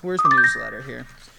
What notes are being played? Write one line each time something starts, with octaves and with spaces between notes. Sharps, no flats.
D#6
D6
A6
G6
A#6